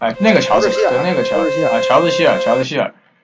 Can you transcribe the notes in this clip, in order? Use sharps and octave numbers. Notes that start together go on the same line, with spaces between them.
C5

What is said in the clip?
哎，那个乔治，对，那个乔治啊，乔治希尔，乔治希尔。